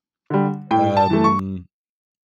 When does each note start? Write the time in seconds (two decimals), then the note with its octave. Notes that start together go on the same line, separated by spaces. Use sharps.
0.30 D3 G3
0.71 A2 G5
0.97 A5
1.10 E3 A3
1.24 C#6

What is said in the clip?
Äh, ähm,